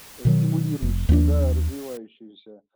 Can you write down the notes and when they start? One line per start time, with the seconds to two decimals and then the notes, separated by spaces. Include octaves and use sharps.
0.25 B2 D#3 F#3
0.82 F1
1.09 D#2 F3 C4 D4